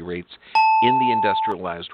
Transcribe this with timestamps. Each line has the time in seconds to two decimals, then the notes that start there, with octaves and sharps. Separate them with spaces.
0.55 A5